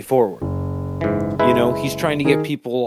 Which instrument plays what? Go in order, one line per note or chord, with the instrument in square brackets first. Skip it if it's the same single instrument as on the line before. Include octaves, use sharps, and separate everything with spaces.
[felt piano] F#1
[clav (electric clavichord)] G#2 E3
G#3 E4 B4
[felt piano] D#3 G#4 A#4